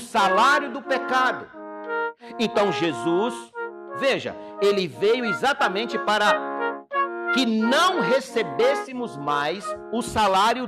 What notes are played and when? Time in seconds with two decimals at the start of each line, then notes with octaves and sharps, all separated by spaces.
0.18 G#3 F4 C#5
0.86 A#3 C#4 F4
1.54 G#3 D#4
1.87 A#4
2.21 A#3 F4
2.55 G#4
2.89 A#3 F4
3.56 G#3 F4 A#4
3.90 C#5
4.23 G#3 D#4
4.57 D#5
4.91 A#3 D#4
5.25 F5
5.58 G#3 F4 G#5
5.92 C#5
6.26 G#3 C#4 F4 D#5
6.59 A#4
6.93 A#3 F4 C#5
7.27 F5
7.61 G#3 F4 A#4
7.94 A#4
8.28 A#3 C#4 F4
8.62 G#4
8.96 G#3 F4
9.29 A#4
9.63 G#3 F4 D#5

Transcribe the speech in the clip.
salário do pecado. Então Jesus, veja, ele veio exatamente para que não recebêssemos mais o salário